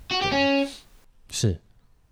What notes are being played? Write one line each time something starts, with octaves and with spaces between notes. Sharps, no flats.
F#4
G4
C#4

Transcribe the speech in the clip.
对，是，